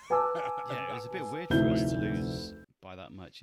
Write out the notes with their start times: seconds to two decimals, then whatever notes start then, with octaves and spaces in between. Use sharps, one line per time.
0.10 B4 G#5 A5 D6 E6
1.50 F1 D2 D#4 E4 G6 G7